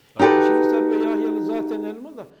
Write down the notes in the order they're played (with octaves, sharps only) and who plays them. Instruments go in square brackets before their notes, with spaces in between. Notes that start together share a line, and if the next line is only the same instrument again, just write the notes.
[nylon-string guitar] D#4 F#4 G4 A4 B4